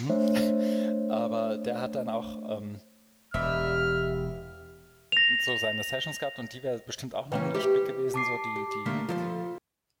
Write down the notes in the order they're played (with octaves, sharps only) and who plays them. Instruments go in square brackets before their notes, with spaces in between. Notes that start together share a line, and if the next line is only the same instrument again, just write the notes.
[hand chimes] A3 D4 C5 C#5 E5
[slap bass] E1 [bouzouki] G3 G4 D#5 [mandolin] E5 [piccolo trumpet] F6
[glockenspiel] A#6 F7
[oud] E3 A#3 C#4 [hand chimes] B4 G5
[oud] G4 C5 E5
[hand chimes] A5 D6 C7
[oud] G4
[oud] D3 A3 A#3 [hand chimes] B6
[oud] F3 A4 C5 [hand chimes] F4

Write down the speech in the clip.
Mhm. Aber der hat dann auch ähm, so seine Sessions gehabt und die wäre bestimmt auch noch ein Lichtblick gewesen, so die, die, die,